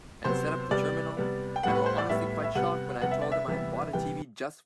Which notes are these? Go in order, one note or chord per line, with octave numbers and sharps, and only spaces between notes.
C3 F#3 B3 C5
C3 G3 B3 D5
C3 G3 B3
G5
A2 G3 B3 F#5
B4
C5
D5
A2 G3 B3 E5
E5
C3 G3 B3 F#5
C3 G3 B3 F#5
E5
D5
E5
C3 E3 G3 B3
C3 E3 G3 B3 G5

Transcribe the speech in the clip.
and set up the terminal, and were honestly quite shocked when I told them I had bought a TV just